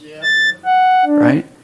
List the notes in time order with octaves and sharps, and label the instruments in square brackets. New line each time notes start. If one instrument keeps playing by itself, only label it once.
[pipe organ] A6
F#5
D4